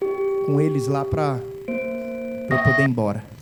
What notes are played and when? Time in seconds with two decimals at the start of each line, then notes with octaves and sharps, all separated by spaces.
0.02 G4
1.68 A#3 C5 D7
2.51 E5 G5 C#6 D#6 A#6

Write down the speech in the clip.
com eles lá para eu poder ir embora.